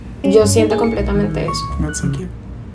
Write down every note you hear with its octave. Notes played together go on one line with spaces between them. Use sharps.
C#4
G2
D#4
G#4
C#7
B1
D#3
D#3
C#6
C#2
F#6
C#3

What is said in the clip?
Yo siento completamente eso. that's so cute.